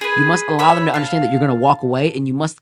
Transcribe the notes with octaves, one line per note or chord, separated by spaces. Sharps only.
G#4 B4
C#5 E5 B5
F5 A5